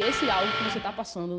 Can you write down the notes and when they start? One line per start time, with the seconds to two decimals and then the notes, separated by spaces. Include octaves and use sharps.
0.02 G3 A3